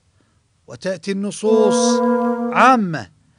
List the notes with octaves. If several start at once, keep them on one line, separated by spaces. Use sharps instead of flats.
A#3 B4